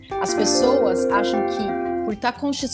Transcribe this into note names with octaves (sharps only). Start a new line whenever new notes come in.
G4 G5
A#3 F4 F5
D4 D5
G4
C5
C4 A#4
C5
F4
A#4
C4 C5
F4 F5
A#3 G4 G5
G4
G5
C4 F4 F5
F4